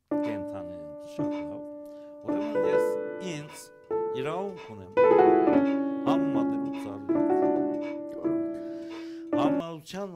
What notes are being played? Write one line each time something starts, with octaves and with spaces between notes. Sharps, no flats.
D4
D4
D4
B4
A4
B4
A4
B4
A4
G#4
F#4
E4
D4
C#4
C#4
C#4
E4
D4
F#4
D4
D4
E4
D4
C#4